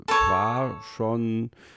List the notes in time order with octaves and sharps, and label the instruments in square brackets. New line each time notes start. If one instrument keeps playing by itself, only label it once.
[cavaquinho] A4 C#5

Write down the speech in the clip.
war schon